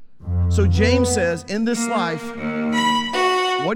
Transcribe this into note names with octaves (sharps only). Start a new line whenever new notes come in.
F2
B3
A#3
D#2
B5
F#4